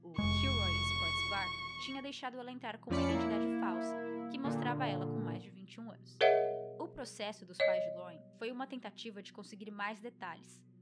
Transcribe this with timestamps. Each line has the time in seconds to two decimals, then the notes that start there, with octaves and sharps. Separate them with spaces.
0.18 F1 G#3 C#6
2.90 F2 F3 C#4 D5 B5 C#7
3.10 A#3 E4
4.44 A#2 D3
6.21 G#4 A#4 C#5 D#5 E5 F#5
7.60 C#5 D#5